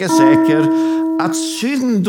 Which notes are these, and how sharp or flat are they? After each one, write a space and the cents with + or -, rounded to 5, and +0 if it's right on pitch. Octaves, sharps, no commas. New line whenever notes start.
E4 -40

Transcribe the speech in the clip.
är säker, att synd